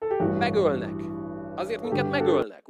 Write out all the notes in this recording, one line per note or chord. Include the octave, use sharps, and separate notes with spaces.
A4
G4
A1 G2 E3 F#4
A4
G2 D3 G3 G4
F#4 A4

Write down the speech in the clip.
megölnek. Azért minket megölnek.